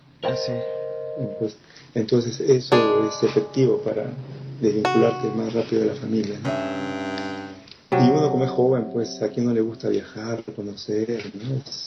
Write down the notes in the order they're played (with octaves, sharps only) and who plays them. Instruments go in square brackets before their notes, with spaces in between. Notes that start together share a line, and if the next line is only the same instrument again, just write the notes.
[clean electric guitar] A#4 C5 D#5 G5
[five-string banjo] G#3 D4 G#4
F#4
[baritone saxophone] G2 [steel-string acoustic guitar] C#4 E5
[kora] C3 F#3